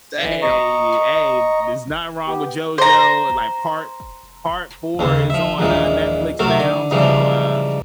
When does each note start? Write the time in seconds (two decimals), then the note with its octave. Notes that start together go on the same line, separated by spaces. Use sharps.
0.21 E3
0.42 D#5 A#5 C#6
2.27 B3 G4
2.78 C5 A#5
4.99 D#2 C#3 C4
5.30 F3 E5
5.58 A#1 D#2 A#2 E3 G#3
6.39 C3 F#3 A3 A4 A#4
6.60 D3
6.91 G#2 C#3 E3 F3 G3